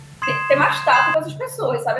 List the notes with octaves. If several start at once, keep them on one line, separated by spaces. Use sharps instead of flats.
C6 D#6 G#6 C7 E7
C6 D#6 G#6 C7 E7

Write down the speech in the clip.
ter mais tato com essas pessoas, sabe?